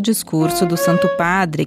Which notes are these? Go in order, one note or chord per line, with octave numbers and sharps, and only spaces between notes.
F4
C#5